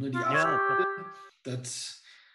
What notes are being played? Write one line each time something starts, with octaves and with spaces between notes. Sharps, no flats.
F4
E5
C#5
G4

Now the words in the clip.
Ne? Die ja, das,